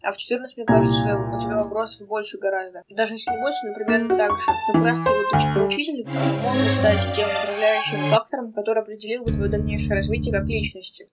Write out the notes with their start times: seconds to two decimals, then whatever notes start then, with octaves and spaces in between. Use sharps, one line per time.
0.68 C2 A#2 G3 A#5 G#6
3.27 F#5
3.88 A#3
4.10 F#4
4.30 C#6
4.48 A5
4.74 E3
5.06 C5
5.33 D2
5.56 G3
6.03 C#3 C4 C#4 E4 F5 C7
6.36 G#2 C4 C#5 G#6 A#6 C#7
6.74 F#2 D5 F5 G5
7.07 D5 D#5 F5 A5
7.42 G5 G#5 C#6
7.84 D3 C#5 G#5 C6
9.26 F1 D2